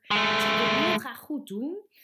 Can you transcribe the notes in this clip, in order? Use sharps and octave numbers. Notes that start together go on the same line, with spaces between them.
G#3 A3